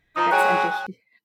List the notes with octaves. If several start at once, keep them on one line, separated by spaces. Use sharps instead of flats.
F3 D#4 A#5 D#6
F#3 G#3 C#5 G5 G#5 F#6